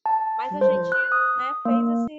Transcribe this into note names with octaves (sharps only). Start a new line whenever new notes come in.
A5
C5
F#6
D#6
A#3